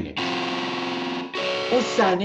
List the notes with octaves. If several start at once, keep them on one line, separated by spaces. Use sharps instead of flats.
C4 F4 F#4
F#4 A4 C#5